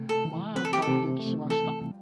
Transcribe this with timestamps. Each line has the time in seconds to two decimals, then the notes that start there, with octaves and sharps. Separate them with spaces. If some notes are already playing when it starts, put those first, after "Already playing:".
Already playing: C3 A3
0.09 A4
0.25 E3
0.56 C4 B4
0.65 A4
0.73 G4
0.82 A4
0.87 C3
1.19 A3
1.50 E3 A4